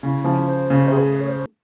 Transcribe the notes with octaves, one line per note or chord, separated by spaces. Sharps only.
C#3 E4
C#3 F3
C5
C#3
G#4
C#5
C5